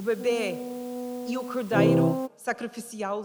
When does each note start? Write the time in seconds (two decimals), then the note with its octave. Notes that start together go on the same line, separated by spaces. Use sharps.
0.19 B3
1.72 C3 E3 C4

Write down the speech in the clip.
bebê e o cordeiro sacrificial